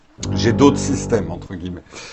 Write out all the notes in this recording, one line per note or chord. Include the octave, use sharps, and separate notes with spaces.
G1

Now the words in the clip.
J'ai d'autres systèmes entre guillemets.